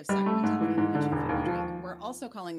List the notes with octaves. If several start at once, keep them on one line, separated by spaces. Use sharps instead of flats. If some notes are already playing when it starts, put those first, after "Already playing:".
G3
A3
G#2
E3
G#2
D3
E1
D#2
F3